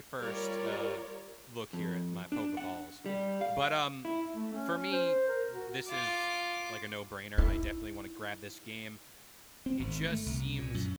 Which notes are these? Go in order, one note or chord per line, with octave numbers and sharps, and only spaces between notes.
G3 F4 A#4 C#5 D5
F2
D4
F#5
G3
F5
E4
A3
C#4
C5
A#4
F#4
F4 D6
D#4 E4
C4
G#1
A3
C2
A#2
F#2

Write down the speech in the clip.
first uh look here at my pokeballs. But um for me this is like a no-brainer. I definitely want to grab this game. It just seems